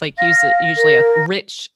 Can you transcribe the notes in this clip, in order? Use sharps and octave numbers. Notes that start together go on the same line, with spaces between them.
F5 A#6
A#6
A#4